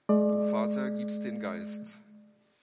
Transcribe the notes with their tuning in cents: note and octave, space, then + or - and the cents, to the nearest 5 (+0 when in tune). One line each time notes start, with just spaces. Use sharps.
G#3 +35 D5 +25